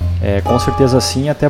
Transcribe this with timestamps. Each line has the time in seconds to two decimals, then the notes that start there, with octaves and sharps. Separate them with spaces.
0.01 F2
0.46 G#4 D5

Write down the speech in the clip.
É, com certeza sim, até